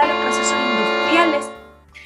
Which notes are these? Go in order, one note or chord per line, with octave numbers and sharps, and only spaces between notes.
A2 A3 C#4 F4 C#5 D5